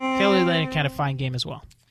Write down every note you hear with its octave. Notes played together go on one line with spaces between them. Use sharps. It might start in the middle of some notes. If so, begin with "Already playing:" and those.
Already playing: C4